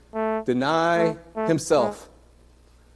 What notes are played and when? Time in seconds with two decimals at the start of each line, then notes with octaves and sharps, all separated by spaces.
0.14 A3
0.96 A3
1.36 A3
1.77 G#3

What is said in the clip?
Deny himself.